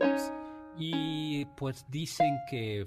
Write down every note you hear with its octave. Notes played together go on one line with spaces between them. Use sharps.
C#4 D#4 C#5
C#4
F5